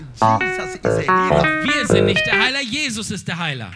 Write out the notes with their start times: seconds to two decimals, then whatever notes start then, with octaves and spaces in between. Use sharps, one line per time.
0.22 A2
0.41 F#4
0.85 A1
1.08 F#3
1.30 D2
1.44 D#4
1.68 D4
1.90 G#1
2.16 D#5
2.32 G4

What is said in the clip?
Jesus is a Und healer. wir sind nicht der Heiler, Jesus ist der Heiler.